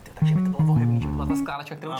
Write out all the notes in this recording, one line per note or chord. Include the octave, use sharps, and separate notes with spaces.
D#3
F#3
D#3
A#2
D2
C#4